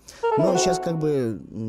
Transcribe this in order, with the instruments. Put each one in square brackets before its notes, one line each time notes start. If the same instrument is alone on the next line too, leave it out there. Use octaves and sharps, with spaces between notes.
[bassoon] A#4
A4
E4
C4
F#4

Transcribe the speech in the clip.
Но сейчас как бы...